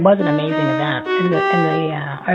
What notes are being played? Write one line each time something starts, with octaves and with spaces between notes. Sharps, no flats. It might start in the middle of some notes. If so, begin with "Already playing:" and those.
D4
D#4
F#4
G4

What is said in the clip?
was an amazing event. And the and the uh, I